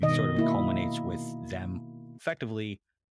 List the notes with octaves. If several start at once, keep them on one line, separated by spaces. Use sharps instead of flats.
B2 D#3 D#5
A#3 E4